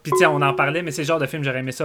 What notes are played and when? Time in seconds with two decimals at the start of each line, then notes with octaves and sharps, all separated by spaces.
0.12 F#4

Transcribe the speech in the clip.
Puis tiens, on en parlait, mais c'est le genre de film que j'aurais aimé ça